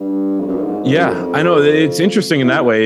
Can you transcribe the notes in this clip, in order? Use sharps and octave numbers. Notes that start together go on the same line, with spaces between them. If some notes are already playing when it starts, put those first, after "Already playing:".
Already playing: G2
F2
F#2
G2
G#2
F#2
F#2
F2
E2